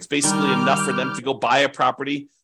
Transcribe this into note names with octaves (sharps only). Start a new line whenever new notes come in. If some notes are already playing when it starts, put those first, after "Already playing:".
D#3 G3 D6 F6 G6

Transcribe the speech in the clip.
It's basically enough for them to go buy a property